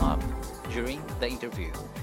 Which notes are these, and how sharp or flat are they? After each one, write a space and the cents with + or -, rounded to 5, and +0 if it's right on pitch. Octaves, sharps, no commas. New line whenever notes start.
C4 +30